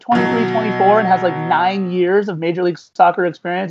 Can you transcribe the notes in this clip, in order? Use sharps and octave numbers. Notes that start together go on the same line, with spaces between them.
B2 F#3